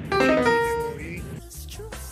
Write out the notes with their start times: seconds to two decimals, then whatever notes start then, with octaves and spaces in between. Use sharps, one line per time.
0.12 G4
0.20 C4
0.29 D#4
0.37 B3
0.46 A#4